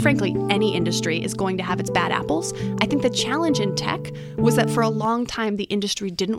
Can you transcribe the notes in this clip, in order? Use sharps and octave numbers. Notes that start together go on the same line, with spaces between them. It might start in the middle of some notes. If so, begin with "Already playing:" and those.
Already playing: B2 A3
D4
G4
A4
B2 A3
B2 G3 G4
B4
A4
A4
G4
B2 G3 A4
B4
A4
D3 A3 B4
D3 A3 A4